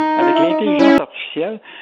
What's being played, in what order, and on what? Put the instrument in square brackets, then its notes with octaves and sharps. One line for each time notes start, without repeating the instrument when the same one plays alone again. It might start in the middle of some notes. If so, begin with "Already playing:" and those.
Already playing: [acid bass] D#4
[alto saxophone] F4
E4
D#4
D4
[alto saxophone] C#4 [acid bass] E4